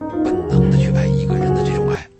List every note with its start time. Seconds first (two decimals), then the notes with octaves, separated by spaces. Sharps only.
0.01 D#4
0.13 F4
0.25 F#4
0.38 G#4
0.50 C#2 C#3 F#3 A#4
0.76 C5
1.03 A#4
1.30 F#4
1.41 F#4
1.49 G#4
1.69 G#4